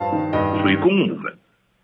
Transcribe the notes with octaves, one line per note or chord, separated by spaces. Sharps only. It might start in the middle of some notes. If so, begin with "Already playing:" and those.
Already playing: G2 F3 F5 A5
D#3
G2 D#5 G5
D#3